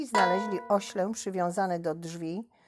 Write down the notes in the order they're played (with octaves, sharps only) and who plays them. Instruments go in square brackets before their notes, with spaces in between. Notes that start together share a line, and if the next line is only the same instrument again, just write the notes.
[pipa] A#3 B4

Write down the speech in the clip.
i znaleźli oślę przywiązane do drzwi